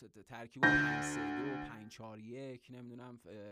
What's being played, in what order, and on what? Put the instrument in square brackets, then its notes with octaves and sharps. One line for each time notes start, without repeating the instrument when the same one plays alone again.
[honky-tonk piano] D2 [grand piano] G6 A#6